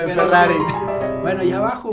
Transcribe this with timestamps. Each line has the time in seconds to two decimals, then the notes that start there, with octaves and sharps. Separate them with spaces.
0.19 G3 D6 E6
0.33 C#6 D#6
0.40 G3
0.47 B5 C#6
0.60 G3 A#5 C6
0.74 G#5 A#5
0.81 G3
0.88 D5 E5
1.01 C3 C#5 D#5
1.22 G3
1.43 C3